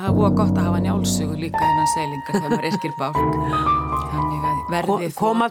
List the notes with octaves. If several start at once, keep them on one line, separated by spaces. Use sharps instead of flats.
G1 F#2 D#3
A5
A#5
D2 C3 D#3 B5
D#6
D6
C6
B5
B5